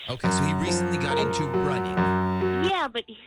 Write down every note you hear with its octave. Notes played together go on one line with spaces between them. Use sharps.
F#2
F3
A#4
F#3
F#2
F#3